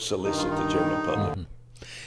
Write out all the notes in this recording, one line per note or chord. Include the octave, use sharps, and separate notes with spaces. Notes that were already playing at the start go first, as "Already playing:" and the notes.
G2 D#3 D#4
F4
D#4
D#2 D3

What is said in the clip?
solicit the general public. Mm-hmm.